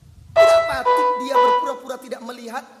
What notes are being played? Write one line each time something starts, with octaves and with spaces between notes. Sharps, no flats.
E5
B4
B4